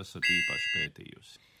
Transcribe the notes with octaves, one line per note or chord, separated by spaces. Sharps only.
G#6 B6 C7 E7 F7